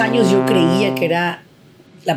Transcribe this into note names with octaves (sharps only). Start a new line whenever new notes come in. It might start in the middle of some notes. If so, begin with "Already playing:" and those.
Already playing: C3